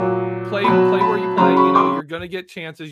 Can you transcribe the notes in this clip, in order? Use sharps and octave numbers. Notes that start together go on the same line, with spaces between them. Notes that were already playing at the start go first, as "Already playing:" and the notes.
Already playing: A#2 F#3
B2 F#3 A5 B5
A5 B5
C#3 F#3 A#5 C6
B5 C#6
C6 D6